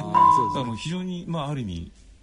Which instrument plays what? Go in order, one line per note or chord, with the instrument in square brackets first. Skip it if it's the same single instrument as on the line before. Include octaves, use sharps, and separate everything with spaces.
[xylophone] B5 C6